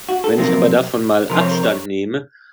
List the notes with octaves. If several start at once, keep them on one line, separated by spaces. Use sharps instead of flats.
F#4
A4
F2 C3 F#3 C4 A#4
C3 F3 C4 A#4
C#5
A#4
C#5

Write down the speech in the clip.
Wenn ich aber davon mal Abstand nehme